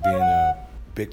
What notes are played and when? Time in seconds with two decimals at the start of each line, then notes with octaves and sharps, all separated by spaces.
0.04 F5
0.13 C#5
0.21 F#5